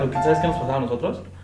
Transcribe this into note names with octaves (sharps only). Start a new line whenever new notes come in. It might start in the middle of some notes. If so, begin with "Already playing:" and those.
A2 F5 A5
F3